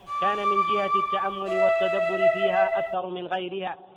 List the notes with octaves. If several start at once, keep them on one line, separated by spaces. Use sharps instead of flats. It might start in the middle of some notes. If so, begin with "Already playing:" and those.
D6
E5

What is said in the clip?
كان من جهة التأمل والتدبر فيها أكثر من غيرها